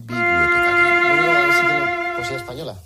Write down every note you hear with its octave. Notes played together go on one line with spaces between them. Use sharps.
F4 F5